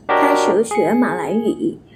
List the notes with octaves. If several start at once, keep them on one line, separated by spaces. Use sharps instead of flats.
D4 F#4 G4 A#4 C#5 D#5
G#4 C#7